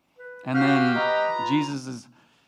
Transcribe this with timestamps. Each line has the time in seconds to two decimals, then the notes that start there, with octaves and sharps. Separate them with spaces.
0.18 B4
0.54 F#4 G4 F5 F6
0.95 B4 D#5 A#5
1.33 F4